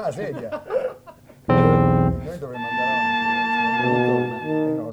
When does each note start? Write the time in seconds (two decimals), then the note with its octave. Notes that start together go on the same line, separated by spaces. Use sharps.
1.48 B1 E2 C4
2.57 A#3 A5
3.75 B2
4.44 D#3